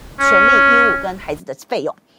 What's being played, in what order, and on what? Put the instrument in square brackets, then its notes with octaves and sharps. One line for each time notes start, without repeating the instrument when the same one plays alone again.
[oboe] C#4